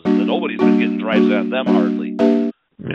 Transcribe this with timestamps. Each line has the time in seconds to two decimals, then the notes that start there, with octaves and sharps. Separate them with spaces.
0.05 G3 A#3 D4 F#4
0.59 G3 A#3 D4 F#4
1.12 G3 A#3 D4 F#4
1.66 G3 A#3 D4 F#4
2.19 A#3 D4 G4 B4 E5